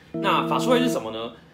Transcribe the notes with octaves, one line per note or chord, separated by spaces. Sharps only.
E3 A#3 E4